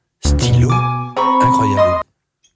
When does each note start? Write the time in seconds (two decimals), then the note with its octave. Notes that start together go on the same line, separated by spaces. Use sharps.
0.25 D2
0.42 B2
0.69 G#5 D6
1.17 C4 A#5 B5 C#6
1.77 D#5 C6 D#6